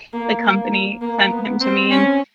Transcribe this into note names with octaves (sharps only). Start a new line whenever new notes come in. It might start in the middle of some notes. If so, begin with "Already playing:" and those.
A#3
A#3
A#3
B3
C4
C#4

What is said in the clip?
the company sent him to me. And